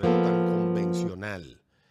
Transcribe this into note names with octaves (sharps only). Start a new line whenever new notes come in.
F3 A#3 B3 A4